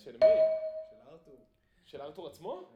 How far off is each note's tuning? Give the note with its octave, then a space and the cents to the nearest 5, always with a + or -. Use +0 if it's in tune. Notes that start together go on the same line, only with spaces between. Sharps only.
D#5 +30